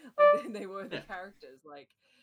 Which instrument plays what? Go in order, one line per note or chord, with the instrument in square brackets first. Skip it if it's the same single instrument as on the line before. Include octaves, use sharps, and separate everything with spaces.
[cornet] D5